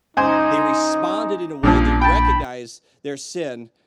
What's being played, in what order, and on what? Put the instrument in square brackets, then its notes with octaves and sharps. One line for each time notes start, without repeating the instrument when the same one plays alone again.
[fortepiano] C#2 C5 G#5 [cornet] D#4
[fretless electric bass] A#1 D4 [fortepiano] G2 A#2 F3
[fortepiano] G5 A5 [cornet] B5